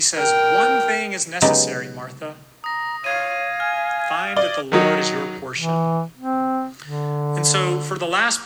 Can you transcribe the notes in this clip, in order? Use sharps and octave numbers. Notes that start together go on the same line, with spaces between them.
A#4 G5
C#3 F#3 G#3 B3 D#4 G4
A#5 D#6 A#6
C#5 F5 G#6 D#7
G#5 F6 G#6
D5 G7
D#3 F#3 D#4
E3
C4
D3